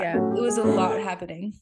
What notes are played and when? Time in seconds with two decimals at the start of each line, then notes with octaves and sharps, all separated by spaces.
0.14 A2 F#3 A3 C#4 F#4
0.31 G4
0.48 G#4
0.64 A2 F#3 A3 C#4 A4
0.77 A4
0.90 A4